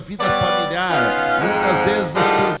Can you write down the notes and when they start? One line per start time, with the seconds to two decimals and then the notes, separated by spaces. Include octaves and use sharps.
0.20 G3 B3 B4 C#5 D5
0.90 B3 C#4 D#4 F4
1.40 F2 G#2
2.15 A2 D3 D#3 F3 G3 G#3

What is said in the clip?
vida familiar, muitas vezes nos seus